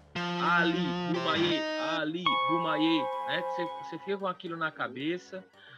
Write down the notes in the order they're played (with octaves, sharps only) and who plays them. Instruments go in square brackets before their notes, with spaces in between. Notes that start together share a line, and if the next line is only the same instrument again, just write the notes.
[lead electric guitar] F3
G4 C5
G2 D#3
D#4
[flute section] C5 G#5 B5 [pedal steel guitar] C#6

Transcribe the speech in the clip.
Ali, Bumaye, Ali, Bumaye, né? Você, você fica com aquilo na cabeça.